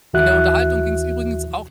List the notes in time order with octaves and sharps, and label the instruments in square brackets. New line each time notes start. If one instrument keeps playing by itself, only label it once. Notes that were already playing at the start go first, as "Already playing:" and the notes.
[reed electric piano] D#2 E3 F#4 E5 F#6